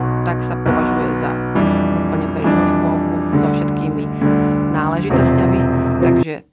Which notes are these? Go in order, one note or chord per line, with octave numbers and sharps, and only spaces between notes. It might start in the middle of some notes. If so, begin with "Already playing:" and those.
Already playing: B1 B2 B3
B1 B2 B3
F2 E3 G3 D4
F2 E3 G3 D4
D2 D3 G3
D2 D3 G3
E1 E2 C3 F3 C4
C3 F3 C4